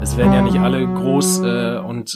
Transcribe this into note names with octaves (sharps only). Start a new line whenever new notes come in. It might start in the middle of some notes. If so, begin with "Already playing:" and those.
Already playing: C#2 C#3
G3
F#3
F#3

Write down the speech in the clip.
Es werden ja nicht alle groß äh, und